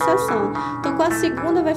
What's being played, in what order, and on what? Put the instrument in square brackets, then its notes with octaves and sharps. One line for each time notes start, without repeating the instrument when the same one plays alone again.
[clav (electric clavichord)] C#3 [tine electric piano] B4
[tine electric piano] A4
[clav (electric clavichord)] E3
[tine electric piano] D4
[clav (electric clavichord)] C#3
[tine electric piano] D4
[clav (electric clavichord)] E3 [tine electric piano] E4
[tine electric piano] E4
[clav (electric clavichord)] A3
[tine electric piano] F#4
[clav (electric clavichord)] E3
[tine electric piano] G4